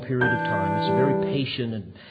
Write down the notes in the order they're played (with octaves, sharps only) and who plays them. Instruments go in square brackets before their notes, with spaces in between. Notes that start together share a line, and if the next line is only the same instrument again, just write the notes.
[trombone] E3 [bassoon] D4 [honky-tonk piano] G6
[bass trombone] G3